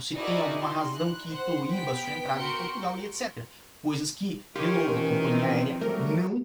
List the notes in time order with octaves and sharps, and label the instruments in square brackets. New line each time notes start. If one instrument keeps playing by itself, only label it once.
[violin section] D#4 E4 F#4 G#4 A#4 D5
C6
F#6
C5 F#5
B3 G5 B6 D7
F#4 A#4 C6 G6 C#7
[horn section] D#3 [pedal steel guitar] F4 C#5 [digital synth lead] G4
[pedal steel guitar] E3 F3 C#4
[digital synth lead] C4
[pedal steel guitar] F#3 G3 A3 [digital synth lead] A#4